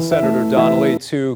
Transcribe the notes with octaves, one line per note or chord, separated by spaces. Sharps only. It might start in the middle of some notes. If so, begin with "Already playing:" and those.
Already playing: E3
E5
A3
E3 E5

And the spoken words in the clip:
Senator Donnelly to